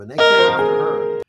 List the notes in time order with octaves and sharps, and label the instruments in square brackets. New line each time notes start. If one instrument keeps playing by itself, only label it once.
[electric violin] A#4 [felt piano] D#5
[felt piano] C5
A#4
G#4